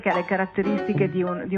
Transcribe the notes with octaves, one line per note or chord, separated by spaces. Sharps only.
A5 A#5 C#6
E3 C4 C#4
F#4
F#2 A#2 D3
D#5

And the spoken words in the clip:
che ha le caratteristiche di un, di